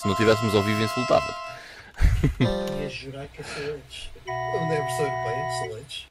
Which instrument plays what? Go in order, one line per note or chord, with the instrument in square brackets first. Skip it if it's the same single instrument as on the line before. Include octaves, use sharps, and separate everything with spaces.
[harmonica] E5 F5 C6
[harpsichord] F3 G3
[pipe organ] B2 E5 F#5 B5 A#6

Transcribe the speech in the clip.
Se não estivéssemos ao vivo, insultava-te. Ia jurar que é Soul Edge. Não é a versão europeia? Soul Edge?